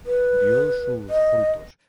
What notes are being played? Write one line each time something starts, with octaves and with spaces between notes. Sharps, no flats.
B4
D#5